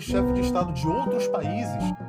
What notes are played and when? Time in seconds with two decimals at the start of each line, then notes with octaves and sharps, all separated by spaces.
0.07 D1 C2 B3
0.61 D#1 F3
0.82 A#5
1.06 G3 B4
1.43 G#2 F5
1.78 G#1 F#3 D4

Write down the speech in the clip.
chefe de Estado de outros países